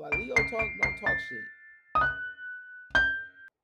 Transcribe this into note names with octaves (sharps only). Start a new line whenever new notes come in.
D7
C7
D7
C7
A6
D#6
F#6
G6